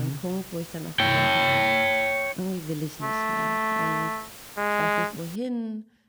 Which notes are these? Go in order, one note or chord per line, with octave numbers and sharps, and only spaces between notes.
C#5 G5
A3
G#3